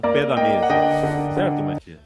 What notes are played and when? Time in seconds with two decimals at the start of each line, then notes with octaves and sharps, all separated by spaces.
0.03 A#3 A#4 D5
0.37 A#3 D#5 G5
0.63 F#5
0.70 D3 D#5 G5
1.03 D3
1.37 D3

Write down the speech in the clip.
pé da mesa. Certo, Matias?